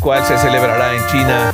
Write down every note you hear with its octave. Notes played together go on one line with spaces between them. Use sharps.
D4 F4 D5 F5
F4 D5 F5
D4 A#4 G5